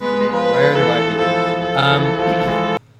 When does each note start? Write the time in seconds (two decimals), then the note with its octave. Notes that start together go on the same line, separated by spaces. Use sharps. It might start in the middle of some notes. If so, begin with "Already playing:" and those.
Already playing: G#3 B3 B4
0.21 G#3
0.33 F3 B4
0.76 E3 A4
1.18 F3 A4
1.62 F3 A4
1.91 E3
2.19 F3
2.47 E3 G#3